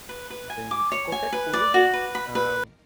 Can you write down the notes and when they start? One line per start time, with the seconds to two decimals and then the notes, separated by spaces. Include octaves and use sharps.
0.09 B4
0.30 B4
0.50 G#5
0.71 D6
0.92 C#5
1.12 G#5
1.33 B4
1.53 D5
1.74 F#4
1.93 B4
2.15 B5
2.35 B4